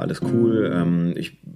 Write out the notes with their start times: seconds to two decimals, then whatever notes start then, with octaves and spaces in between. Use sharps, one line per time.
0.22 G#2 C3 F3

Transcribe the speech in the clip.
Alles cool. Ähm, ich